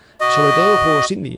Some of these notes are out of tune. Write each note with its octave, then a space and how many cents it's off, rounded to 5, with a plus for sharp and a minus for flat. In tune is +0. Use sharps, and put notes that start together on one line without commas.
F#4 +10 D#5 -10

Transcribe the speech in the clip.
sobre todo juegos indie.